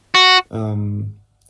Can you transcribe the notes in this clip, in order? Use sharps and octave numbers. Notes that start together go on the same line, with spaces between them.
F#4